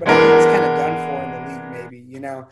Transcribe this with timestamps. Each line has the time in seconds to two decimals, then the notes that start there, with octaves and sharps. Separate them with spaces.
0.06 E3 G#3 B3 D4 A#4